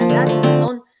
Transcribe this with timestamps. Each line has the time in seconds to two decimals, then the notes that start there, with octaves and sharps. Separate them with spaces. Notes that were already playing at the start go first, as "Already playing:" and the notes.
Already playing: F3 A#3
0.10 D3
0.27 F3 A3
0.43 D3 C4